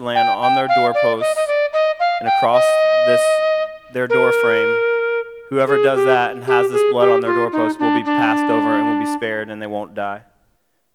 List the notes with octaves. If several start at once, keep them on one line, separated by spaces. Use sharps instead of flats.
G5
G5
F5
D5
D#5
D#5
D5
D#5
F5
G5
D#5
A#4
G#4
G4
G4
G#4
G4
F4
D#4
D4
D4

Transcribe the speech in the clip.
lamb on their doorposts and across this, their door frame, whoever does that and has this blood on their doorpost will be passed over and will be spared, and they won't die